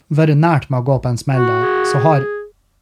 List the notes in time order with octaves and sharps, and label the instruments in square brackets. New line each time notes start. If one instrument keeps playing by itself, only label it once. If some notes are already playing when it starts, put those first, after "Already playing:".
[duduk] F#4
[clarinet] G#4